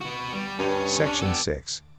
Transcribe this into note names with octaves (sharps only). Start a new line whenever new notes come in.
B3 F#4
G3
G2 C#4
C#4 D4
B3 G4 A4